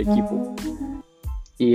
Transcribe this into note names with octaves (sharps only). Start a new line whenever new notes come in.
G#3
B3
D#4
C#4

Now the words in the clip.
equipo. Y